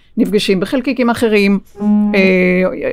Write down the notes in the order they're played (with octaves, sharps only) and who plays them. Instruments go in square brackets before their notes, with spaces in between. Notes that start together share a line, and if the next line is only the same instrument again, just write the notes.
[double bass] G#3